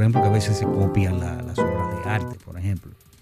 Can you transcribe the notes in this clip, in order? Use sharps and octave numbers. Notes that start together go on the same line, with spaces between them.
G#2 D#3 G4 G5
F2 D3 F3
B2
G#2 F3 B4 B5
B2